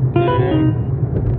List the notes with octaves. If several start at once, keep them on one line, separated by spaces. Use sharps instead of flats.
F4
B4
F#4
D#4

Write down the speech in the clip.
Eh,